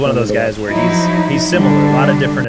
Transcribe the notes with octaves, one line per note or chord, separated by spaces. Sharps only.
F3 F#3 D#4 E4
D3 G3 D4